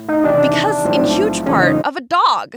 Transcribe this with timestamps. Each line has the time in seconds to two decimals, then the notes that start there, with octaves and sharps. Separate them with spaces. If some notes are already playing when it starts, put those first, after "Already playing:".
Already playing: A2
0.08 D#4
0.24 E2 C3 D#3 D4
0.85 B1 A2 F3 G#3 C4
1.46 F#1 E2 C#3 F3 G#3 C#4
1.61 D#4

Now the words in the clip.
because, in huge part, of a dog.